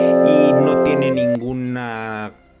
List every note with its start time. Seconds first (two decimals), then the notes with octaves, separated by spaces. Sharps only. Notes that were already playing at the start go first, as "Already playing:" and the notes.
Already playing: F2 C3 F3 C4 D5
0.63 C5
1.16 D5